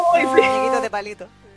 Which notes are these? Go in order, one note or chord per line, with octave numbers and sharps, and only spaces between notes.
C4